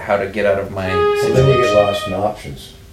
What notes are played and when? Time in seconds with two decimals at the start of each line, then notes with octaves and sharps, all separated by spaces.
0.84 G#4
1.35 D#5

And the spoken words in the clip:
how to get out of my situation. Well, situation. then you get lost in options.